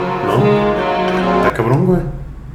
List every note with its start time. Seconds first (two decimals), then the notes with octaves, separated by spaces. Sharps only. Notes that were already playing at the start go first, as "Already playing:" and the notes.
Already playing: C#3 F3 F#3 A#3 F4
0.36 D#3 G#3 A#3 F4
0.77 F#3
1.18 A#2 G#3 C4 F4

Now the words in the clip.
¿No? Está cabrón, güey.